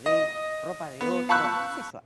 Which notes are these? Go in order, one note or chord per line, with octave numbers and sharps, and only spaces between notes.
D#5
B3
F5 A5 B5 C#6 E6 F#6